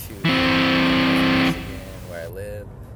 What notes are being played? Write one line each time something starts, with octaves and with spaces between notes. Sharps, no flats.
E3 C4